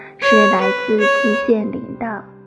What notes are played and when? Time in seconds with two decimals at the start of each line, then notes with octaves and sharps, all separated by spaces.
0.22 C#5
0.61 B4
1.00 C#5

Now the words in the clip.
是来自季羡林的